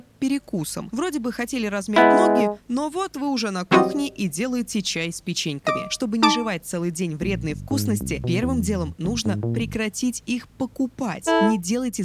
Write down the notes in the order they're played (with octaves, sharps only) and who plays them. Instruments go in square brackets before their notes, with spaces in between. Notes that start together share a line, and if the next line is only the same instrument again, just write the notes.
[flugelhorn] G#3 [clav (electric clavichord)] B3 E4
[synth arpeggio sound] E3 F#3 G3 C4 F#4 D#5
D#5 D6
D#4 A5 D6
[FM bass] A#1
G1
G#2
C2
B2
E2
G#1
G#2
A#2
G1
[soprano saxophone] E4 [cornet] A4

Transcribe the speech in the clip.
перекусом. Вроде бы хотели размять ноги, но вот вы уже на кухне и делаете чай с печеньками. Чтобы не жевать целый день вредные вкусности, первым делом нужно прекратить их покупать. Не делайте